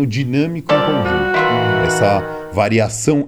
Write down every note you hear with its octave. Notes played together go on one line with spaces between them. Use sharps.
F3 G3 A#3 A4 D5
F#4
D#3 E3 E4 F4 E5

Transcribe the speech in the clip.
o dinâmico em conjunto. Uhum. Essa variação